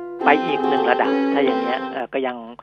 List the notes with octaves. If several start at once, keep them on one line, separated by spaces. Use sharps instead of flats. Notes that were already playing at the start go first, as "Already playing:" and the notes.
Already playing: F4 B4
C4 G4 A4
G#4
G4
C4 F#4 G#4
G4 A4
C#4 A4 B4
C4 A#4 C5